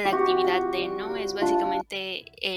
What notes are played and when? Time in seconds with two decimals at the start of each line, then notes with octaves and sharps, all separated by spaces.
0.05 G4
0.12 C4 F#4
0.44 F4
0.78 G3
1.09 G3
1.42 D4 F4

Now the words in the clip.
la actividad D, ¿no? Es básicamente